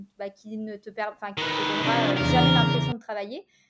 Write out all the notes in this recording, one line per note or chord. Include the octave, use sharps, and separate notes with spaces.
D#3 B4
C3 D#3 F3 D4
E2 C#3 D4 A#4